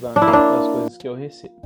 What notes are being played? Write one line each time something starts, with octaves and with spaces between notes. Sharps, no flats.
D4
E4
A#3
D4